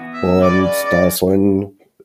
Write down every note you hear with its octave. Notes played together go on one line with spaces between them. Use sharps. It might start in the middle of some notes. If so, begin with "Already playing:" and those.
Already playing: E3 B3 F#4
E5
G#3 C#4 F#4 B4 D5
D5
D5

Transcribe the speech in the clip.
Und da sollen